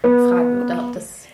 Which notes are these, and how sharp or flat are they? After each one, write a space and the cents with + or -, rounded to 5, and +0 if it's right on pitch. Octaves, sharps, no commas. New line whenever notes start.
B3 -20